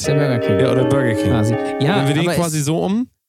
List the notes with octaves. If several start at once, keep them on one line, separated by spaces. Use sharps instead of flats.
C#4 G4 A#4 D#5
C#4 G4 A#4 D#5
D#4 G#4 C#5
D#4 G#4 C#5
C#4 G#4 D#5 G5
C#4 G#4 D#5 G5